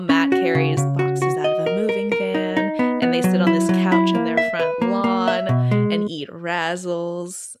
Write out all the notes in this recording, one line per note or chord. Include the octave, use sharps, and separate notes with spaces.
C#4
F#4
C#3
C#3
F#4
F#4
D#5
A#4
A#4
A#4
D#4
D#4
B3
B3
F#3
E4
F#3
E4
A#3
E5
B4
A#3
A#3
E5
B2
G#3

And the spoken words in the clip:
Matt carries boxes out of a moving van and they sit on this couch in their front lawn and eat razzles.